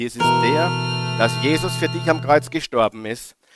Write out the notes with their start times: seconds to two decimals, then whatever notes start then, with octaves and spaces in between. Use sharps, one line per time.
0.20 B2 E3 A3 A#4 F6